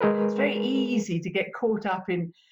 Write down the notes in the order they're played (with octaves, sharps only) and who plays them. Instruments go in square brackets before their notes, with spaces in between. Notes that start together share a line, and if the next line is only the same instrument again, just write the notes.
[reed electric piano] G#3 G#4 A#4 B4